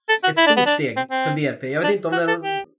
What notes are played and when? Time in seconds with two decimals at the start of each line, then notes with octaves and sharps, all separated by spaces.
0.09 A4
0.24 F#4
0.37 E4
0.47 D4
0.57 B3
0.66 D4
0.97 C4
1.11 C4
1.84 D4
2.12 F#4
2.28 A4
2.42 G4